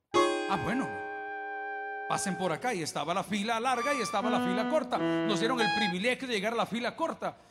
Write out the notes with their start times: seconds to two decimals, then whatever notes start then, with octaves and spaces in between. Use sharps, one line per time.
0.14 D#4 F4 G#4 C#5 G5 C6 C#6
3.76 D6
4.22 B3
4.97 E3
5.59 G#5